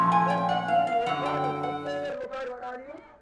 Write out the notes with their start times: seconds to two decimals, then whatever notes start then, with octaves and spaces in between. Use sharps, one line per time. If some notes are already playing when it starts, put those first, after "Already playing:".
Already playing: A#2 F3 A3 C#4
0.12 G#5
0.30 G5
0.49 F#5
0.68 F5
0.87 F5
1.06 F#2 D3 F#3 F#5
1.26 G5
1.44 G5
1.63 F#5